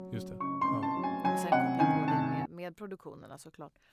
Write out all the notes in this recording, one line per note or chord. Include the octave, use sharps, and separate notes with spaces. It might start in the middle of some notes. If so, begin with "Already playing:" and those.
Already playing: F#3
F#3
C#3 C#6
C6
C#3
A5
F#3
G#5
F#3 G#5
C3 F#5
D#3 G#5
C3 A5